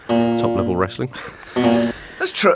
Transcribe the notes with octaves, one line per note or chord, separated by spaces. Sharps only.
A#2
B2
A#2